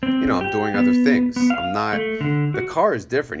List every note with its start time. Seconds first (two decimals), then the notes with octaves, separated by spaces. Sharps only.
0.03 C4
0.41 G4
0.74 B3
1.36 B3
1.50 F5
1.93 A3
2.21 D3
2.54 F#4